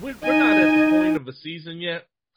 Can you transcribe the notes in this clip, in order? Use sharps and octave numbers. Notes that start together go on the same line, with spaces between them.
D#4 D#5 G#5